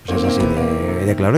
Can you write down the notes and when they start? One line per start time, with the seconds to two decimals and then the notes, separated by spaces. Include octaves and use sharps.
0.08 D#3 A#3 C4
0.24 C3 A#3 C4
0.40 C3 B3
0.57 C3 A#3
0.72 D#3
0.88 C3
1.04 D#3